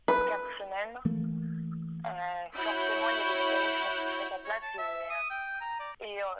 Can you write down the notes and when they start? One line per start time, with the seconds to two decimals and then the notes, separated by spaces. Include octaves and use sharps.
0.08 B4
1.05 E3 A3 A#3
2.56 E4 F#4 C#5 F#6 G6
4.45 C#5
4.62 A5
4.78 E5
5.10 D#6
5.30 G5
5.61 A#5
5.79 D5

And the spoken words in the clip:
4 semaines, euh, forcément, il y a des mécanismes qui se mettent en place et, euh, et